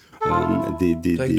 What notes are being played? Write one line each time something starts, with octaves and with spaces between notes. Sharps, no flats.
A4
F4
E4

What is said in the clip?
des, des, Avec des...